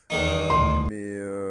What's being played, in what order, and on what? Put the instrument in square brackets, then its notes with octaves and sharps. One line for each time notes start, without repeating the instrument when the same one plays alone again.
[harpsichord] E2 D#3 D#4
[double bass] D2 A2 [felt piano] C6